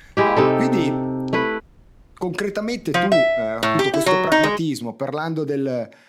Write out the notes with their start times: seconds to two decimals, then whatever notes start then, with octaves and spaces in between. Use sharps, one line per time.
0.17 G#3 E4 G4
0.37 C3 D#4 A4
1.33 A3 E4 B4
2.94 F3
3.12 E5
3.63 A2
3.79 G4
3.94 E4
4.06 F#3
4.32 D#4
4.43 G#3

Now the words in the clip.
No? Quindi concretamente tu, eh, appunto, questo pragmatismo, parlando del,